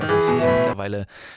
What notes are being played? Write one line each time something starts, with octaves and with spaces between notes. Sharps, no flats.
D#3
E3 G#4
B2
B4 E5
A2